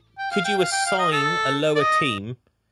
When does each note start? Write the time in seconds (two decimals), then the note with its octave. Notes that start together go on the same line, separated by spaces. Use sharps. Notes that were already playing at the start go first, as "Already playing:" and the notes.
0.18 G5
0.32 F5
0.45 G5
0.58 F5
0.72 G5
0.86 F5
0.99 D#5
1.12 A4
1.76 D5
1.80 D#5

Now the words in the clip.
could you assign a lower team